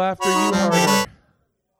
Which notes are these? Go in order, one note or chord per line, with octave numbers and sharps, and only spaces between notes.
F#4 C#5 B5
D#4
F3 G3 C4
F3 E4 G4 A4
G3 A4 B4 C#5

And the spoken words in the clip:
after you harder,